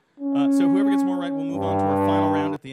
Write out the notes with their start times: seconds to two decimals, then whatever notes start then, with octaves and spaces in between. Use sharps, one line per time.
0.20 C#4
1.51 G2